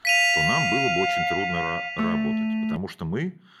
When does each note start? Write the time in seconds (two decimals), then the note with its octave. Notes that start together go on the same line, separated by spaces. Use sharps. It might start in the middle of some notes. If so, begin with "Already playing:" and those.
0.05 F5 B6 D#7 F7
1.98 A3 A4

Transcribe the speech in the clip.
то нам было бы очень трудно работать. Потому что мы,